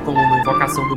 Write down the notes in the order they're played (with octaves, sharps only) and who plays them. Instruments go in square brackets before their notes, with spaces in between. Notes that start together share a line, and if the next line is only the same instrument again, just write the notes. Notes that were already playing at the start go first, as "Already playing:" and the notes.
Already playing: [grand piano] A2 F3 A#3 D4 G4
[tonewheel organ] A5
[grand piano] D#3 G3 D4 F4 [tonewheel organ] D6
[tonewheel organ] C6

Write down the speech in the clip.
como no Invocação do